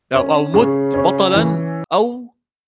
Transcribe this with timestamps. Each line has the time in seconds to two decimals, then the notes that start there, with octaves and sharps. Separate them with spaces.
0.14 C#4
0.54 C#3
0.94 C#4
1.34 E3